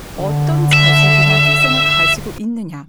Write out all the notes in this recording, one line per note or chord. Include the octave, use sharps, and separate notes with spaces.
D3
E5